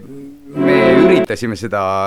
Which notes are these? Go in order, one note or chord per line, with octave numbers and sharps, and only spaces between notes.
F#3 A3 C4 E4